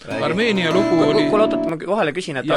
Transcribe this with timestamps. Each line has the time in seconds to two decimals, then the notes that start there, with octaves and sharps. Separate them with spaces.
0.10 B3 C#4 D#4
0.40 B2 D#4 F4
0.55 D#4 F4
0.71 B2 D4 E4
1.00 F#3
1.31 A#3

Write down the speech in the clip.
Armeenia lugu K oli kuule, oot-oot, ma vahele küsin, et ja.